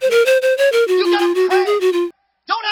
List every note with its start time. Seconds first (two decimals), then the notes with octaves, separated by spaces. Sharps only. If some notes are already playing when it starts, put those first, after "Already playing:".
0.01 C5
0.11 A#4
0.26 C5
0.42 C5
0.58 C#5
0.72 A#4
0.88 F#4
1.04 F4
1.19 F4
1.35 F#4
1.50 F#4
1.66 G#4
1.81 F#4
1.93 F4